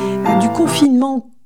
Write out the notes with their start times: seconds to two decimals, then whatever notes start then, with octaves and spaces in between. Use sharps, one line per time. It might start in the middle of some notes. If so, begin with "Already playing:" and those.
Already playing: C3 G3
0.25 A2 E3 A#3 F5 A5
0.65 C3 E3